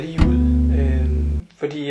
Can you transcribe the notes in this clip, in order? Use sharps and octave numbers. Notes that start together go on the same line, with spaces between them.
D2 B3